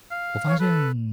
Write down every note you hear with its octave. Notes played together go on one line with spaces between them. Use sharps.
F5
C#5
A4 B4